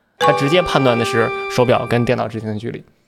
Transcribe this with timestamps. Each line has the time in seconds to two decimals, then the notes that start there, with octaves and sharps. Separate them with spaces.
0.21 G4 B4 G#5 C#6 D6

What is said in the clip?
它直接判断的是手表跟电脑之间的距离。